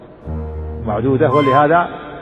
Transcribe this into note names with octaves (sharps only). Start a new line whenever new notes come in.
D#2 A#3
A#2
C6